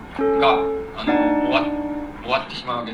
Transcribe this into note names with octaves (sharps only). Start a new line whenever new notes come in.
C#4 A4
D4 D#4 D5 F#5 A5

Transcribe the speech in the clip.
が、あの、終わ、終わってしまうわけ。